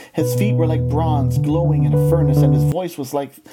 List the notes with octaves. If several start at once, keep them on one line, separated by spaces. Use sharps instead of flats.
B2 B4
B2
B2
E2
E2
E2
B2
B2
D3
D#2
D3
D3
D3 B4
D#2
D3
D3